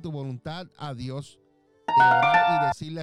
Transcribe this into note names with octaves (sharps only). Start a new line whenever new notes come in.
A#5
F#5
F5
D6
A5